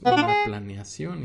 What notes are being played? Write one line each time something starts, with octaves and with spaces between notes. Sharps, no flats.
B3
F#4
D4
F4
G#4